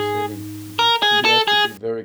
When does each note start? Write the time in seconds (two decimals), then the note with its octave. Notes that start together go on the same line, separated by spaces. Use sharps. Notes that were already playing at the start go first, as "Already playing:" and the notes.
Already playing: G#2 G#4
0.79 A#4
1.02 G#4
1.25 A4
1.48 G#4